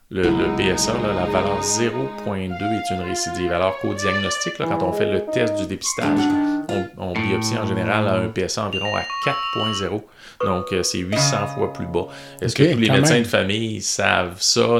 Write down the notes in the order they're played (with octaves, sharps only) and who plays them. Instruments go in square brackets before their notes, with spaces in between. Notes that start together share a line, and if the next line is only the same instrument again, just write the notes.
[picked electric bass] F#1 B1 [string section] G#3 D#4 [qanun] E4 F#4
[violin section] F5
F4
C#5
D5
[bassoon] E3
G#3
D#4
[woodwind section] C6 C#6
[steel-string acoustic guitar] A#2 C#3 G#3 [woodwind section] D4
[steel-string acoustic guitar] C#4 F#4 F#5
D#3
F4
[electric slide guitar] A2
[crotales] F7
A#6
C#6
E6
F7
F#7
[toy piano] A4 B4 C#6
[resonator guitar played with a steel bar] C#3 D#5